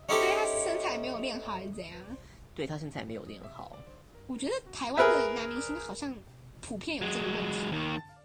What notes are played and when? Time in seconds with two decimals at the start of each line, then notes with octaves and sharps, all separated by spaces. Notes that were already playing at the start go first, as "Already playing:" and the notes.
0.09 C#4 D#4 E4 G4 A4 C5
4.97 G#4 A#4 B4 E5
7.02 F#3 G#3
7.72 D#2 D#3